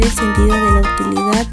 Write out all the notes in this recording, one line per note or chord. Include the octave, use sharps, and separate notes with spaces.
D#4 A#4 D5 A5
A4 D#5 A#5 D#6
F4 A#4 D#5
G5 D6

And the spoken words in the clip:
el sentido de la utilidad,